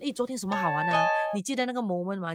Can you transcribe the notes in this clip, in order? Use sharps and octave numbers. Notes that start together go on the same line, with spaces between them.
C#5 A5
C#5 D#5 G#5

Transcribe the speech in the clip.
诶，昨天什么好玩呢、你记得那个 moment 吗？